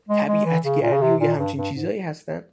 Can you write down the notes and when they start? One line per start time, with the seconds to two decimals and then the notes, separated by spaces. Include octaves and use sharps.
0.09 G#3
0.27 G#3
0.45 E3
0.64 C#3
0.82 A#2
0.92 C#3
1.01 C3
1.20 A#2
1.39 G2
1.56 G2
1.75 G#2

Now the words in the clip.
طبیعتگردی و یه همچین چیزایی هستن.